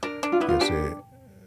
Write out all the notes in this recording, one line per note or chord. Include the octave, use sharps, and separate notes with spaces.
D4 A#4
D4
F4
B3 E4
F4
D4 G4